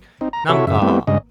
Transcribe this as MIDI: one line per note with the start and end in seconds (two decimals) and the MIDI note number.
0.21 0.29 60
0.21 0.29 63
0.33 0.44 82
0.49 0.65 48
0.49 0.65 64
0.49 0.65 66
0.49 0.65 69
0.49 0.65 73
0.49 0.65 76
0.67 0.79 42
0.67 0.79 49
0.67 0.79 76
0.82 0.99 55
0.82 0.99 57
0.82 0.99 59
0.82 0.99 60
0.82 0.99 64
1.07 1.18 43
1.07 1.18 49
1.07 1.18 56
1.07 1.18 75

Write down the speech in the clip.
なんか、